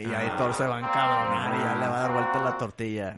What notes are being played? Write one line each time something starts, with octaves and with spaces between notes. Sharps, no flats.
B1 G#2 D#3 G3
G3 A#3 C4
A2 D3 D#3 E4 G4
A#2 A#3 C4 F#4